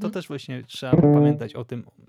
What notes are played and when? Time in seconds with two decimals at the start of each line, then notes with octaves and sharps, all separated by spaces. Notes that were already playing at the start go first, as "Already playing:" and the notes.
0.93 D#3
0.98 F3
1.03 D3